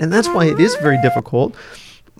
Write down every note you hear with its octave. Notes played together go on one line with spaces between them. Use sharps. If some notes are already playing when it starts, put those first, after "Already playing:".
G#4
F4
F#4
G#4
A#4
B4
D5
F#5
F5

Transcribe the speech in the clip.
And that's why it is very difficult